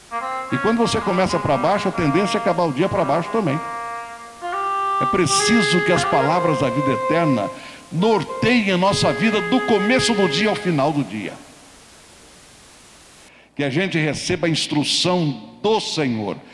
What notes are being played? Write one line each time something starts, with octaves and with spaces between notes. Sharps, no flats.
A#3
C4
C#4
A#3
G#3
G3
G#3
G#3
G3
A#3
G#3
A#3
G#3
G#3
G3
G#3
A#3
F4
G4
G4
G#4
F4
G4
G#4
A#4
C5
A#4
C5
G#4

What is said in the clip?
E quando você começa para baixo, a tendência é acabar o dia para baixo também. É preciso que as palavras da vida eterna norteiem a nossa vida do começo do dia ao final do dia. Que a gente receba a instrução do Senhor,